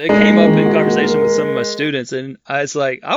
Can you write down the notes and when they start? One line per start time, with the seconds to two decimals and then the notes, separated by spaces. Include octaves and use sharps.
0.09 G#3 D#4
0.28 A#3
0.47 D#3
0.65 F#4
0.84 A#3
1.03 A#4
1.22 A#4